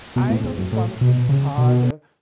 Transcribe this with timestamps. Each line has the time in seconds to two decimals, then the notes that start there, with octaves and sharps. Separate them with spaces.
0.16 B2
0.30 A2
0.44 E2
0.58 F#2
0.72 A2
1.01 B2
1.29 C#3
1.58 B2